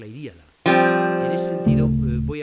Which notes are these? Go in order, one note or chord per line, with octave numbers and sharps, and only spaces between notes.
F3 G3 C4
D1 C#3 A3